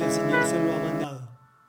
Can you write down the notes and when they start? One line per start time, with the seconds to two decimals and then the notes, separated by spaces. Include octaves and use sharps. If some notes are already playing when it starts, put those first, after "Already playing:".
Already playing: C#3 E3 G#3
0.31 B4